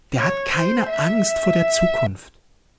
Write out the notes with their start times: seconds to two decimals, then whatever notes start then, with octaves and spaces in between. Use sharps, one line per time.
0.18 C#5
0.53 C5
0.88 E5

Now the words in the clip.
der hat keine Angst vor der Zukunft.